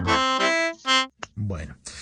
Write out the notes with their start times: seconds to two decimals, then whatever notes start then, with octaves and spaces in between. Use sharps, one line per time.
0.07 E3 A3 C4
0.39 G3 C4 E4
0.87 C4